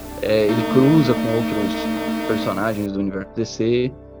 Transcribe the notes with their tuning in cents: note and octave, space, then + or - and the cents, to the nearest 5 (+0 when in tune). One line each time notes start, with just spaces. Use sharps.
A3 +45 D#4 +0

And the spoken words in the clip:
É, ele cruza com outros personagens do universo DC.